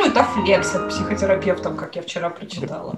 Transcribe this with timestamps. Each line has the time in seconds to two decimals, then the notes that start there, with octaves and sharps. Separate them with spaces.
0.07 D6
0.17 F2 B5
0.38 A#5
0.57 D#3 G#3 D#4 F6
0.76 D#6
0.96 F2
1.35 D#3 G#3 D#4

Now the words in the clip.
а флексят психотерапевтом, как я вчера прочитала.